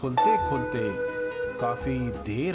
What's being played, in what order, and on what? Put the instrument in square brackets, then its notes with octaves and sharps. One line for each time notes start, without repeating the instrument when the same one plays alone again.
[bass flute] B4 [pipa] A5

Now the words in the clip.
खुलते खुलते काफ़ी देर